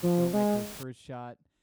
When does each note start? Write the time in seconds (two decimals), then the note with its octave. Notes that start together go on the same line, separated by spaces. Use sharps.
0.03 F3
0.33 G#3